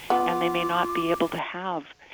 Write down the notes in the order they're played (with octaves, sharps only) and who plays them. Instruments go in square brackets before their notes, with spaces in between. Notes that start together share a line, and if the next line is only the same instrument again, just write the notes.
[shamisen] B3 [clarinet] F4 [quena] D6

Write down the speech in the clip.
And they may not be able to have